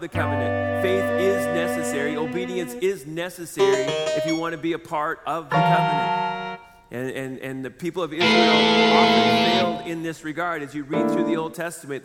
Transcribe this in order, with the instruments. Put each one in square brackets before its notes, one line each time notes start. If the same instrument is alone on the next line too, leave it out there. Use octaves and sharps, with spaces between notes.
[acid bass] G2 [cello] B3 [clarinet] D5
[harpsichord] G3
D#4
D#3
D#4
C#6
[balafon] D#3 E3 [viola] F#3 A#4 [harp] F5 F6 [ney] A5
[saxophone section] E2 F5 [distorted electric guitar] A#2 [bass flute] A3 [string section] A4 B4 C7
[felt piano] D#3 A3 A#3 D4 E4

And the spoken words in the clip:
the covenant faith is necessary, obedience is necessary if you want to be a part of the covenant. And, and, and the people of Israel often failed in this regard. As you read through the Old Testament,